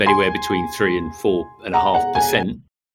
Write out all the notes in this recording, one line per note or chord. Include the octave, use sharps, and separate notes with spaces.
G#5 C6
F#5 A#5
F#5
G#5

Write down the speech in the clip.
anywhere between three and four and a half percent.